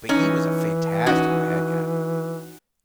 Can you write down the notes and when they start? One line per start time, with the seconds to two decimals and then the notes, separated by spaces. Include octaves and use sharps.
0.09 E3 C#4 D#4
1.06 C#4 D#4 F#4